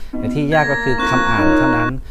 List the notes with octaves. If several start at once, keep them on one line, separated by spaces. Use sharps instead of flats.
B2
A#3 G#6 A#6
F3 C4 C#6 F#6 A#6
D#4 F4 A#4 C#5